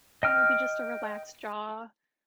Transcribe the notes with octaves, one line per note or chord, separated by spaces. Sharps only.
D#5 G5 F6